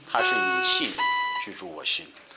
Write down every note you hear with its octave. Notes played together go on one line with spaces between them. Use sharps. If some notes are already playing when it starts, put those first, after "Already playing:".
F#4
B5